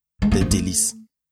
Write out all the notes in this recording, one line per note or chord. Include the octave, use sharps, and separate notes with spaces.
G#3
A#3
F3
A3